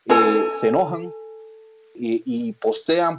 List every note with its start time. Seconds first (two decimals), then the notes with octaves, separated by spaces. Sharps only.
0.10 A4 G#5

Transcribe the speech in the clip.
eh, se enojan y, y, postean,